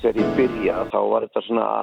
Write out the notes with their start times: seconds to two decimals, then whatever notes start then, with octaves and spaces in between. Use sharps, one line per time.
0.17 A#2 D3 E3 G#3 A3 B3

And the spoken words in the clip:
þegar ég byrja þá var þetta svona